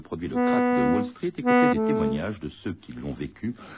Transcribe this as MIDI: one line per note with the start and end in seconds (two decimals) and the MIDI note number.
0.31 1.07 59
1.41 1.74 59
1.75 2.20 57